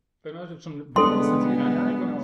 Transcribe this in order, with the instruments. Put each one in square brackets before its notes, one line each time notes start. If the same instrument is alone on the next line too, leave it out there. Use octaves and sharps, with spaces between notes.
[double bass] C#3 B3 [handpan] G3 G#3 D4 [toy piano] A4 C6